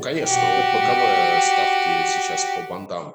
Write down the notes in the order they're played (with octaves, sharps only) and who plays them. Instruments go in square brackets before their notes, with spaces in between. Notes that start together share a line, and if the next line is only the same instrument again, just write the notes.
[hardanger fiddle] F#4 G4